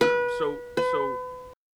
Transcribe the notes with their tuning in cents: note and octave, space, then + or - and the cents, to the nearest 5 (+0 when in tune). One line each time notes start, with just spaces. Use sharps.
B4 -25
B4 +35